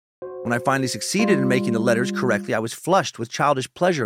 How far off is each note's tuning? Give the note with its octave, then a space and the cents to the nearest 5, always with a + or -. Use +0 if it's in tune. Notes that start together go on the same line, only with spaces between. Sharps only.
F#4 -5 C5 +0
G3 +25 F4 +0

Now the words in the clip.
When I finally succeeded in making the letters correctly, I was flushed with childish pleasure